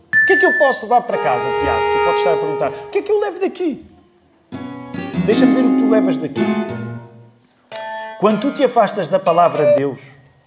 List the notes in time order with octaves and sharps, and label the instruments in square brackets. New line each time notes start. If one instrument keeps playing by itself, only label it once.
[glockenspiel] A6
[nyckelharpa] G#4 A#4
[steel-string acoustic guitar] B2 C#4
C#4 G4
E2 F#3
C4 C#4 D#4 F4 F#4 G#4
G#3 A3 F4 F#4 G#4 A4
A#2
[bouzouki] A3
D#3
D#4
D4